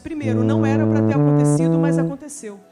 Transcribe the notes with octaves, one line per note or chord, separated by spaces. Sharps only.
A2
D3
E3